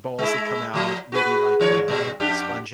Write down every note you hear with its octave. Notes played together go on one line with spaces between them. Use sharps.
G#3 E4
F3 F#3
F#4 G#4 B4
D#2 E3 C#5
A#2 G3
F2 D4 G4